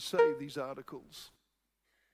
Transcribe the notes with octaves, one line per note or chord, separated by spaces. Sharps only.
A#4